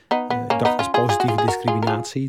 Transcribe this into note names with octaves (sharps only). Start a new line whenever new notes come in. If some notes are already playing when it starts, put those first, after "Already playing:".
B3 D#4
B3
A#3 C#4
B3 D#4
C#4 F4
F4 G#4
F4 G#4
F#4
F4 G#4
G#4
F#4 A#4
F4 G#4
A#4
F4 G#4